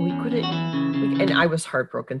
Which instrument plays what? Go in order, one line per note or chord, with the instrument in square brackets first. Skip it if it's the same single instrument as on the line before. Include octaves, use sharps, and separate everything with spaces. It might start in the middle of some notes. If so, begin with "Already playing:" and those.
Already playing: [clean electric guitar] C#4
E2
E2
F#4
E3 E4
C#3
C#3
E3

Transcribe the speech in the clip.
We couldn't. Yeah. We, and I was heartbroken.